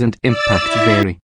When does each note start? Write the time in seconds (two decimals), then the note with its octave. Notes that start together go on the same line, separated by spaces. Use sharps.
0.25 D5 E6 A6
0.60 E4 E5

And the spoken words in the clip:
and impact vary.